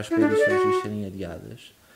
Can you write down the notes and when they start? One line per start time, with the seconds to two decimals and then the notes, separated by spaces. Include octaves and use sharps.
0.11 E4
0.20 D4
0.30 A4
0.40 D5
0.50 F#4